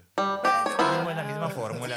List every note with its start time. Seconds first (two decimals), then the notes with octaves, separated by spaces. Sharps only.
0.18 G3
0.45 G4 G5
0.66 C#5
0.79 B3 E4 F4 A#4 C5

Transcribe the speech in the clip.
La de Pues es lo mismo, es la misma Ah, fórmula.